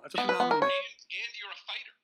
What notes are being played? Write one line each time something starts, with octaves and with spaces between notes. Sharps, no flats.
B3
B4
B3
A#4
C#5